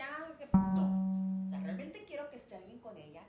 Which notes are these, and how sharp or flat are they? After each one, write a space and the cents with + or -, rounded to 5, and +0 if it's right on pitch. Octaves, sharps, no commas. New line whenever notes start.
F#3 +45